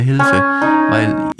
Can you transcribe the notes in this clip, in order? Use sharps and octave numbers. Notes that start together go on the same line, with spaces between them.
C#4
D#4